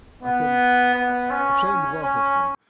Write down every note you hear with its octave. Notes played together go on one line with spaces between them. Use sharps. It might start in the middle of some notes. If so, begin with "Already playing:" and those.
B3
B3
C#4
C#4
C#4